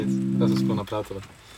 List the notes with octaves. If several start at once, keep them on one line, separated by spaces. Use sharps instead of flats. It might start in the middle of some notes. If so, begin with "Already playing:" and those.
Already playing: C3 G3 C4 E4
C3 G3 C4 E4